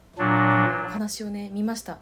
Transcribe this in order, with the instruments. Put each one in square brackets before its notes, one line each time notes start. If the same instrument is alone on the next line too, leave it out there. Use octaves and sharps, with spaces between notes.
[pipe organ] A#2 F#3 D4